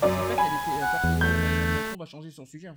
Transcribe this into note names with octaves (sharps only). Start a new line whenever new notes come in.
F#2 D5
G#5 B5
F#5
E2
A3 G6